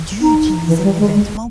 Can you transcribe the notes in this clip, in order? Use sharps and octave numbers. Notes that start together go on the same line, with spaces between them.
D#4
E3
G3
G#3
G#3